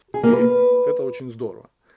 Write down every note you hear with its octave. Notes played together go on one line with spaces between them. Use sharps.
G#4
A#3
B4